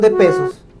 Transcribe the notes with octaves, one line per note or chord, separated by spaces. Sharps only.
F#4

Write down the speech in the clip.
de pesos